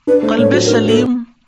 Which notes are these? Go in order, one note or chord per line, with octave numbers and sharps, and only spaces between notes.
D4 B4
A3 C5
A2 C#5
F#3 C5
A#4
D4
A3 A4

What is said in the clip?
قلب سلیم